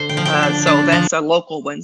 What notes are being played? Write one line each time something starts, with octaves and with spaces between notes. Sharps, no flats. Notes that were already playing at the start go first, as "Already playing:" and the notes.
Already playing: D3 C5
G5
F3
G5
D4
D4
F3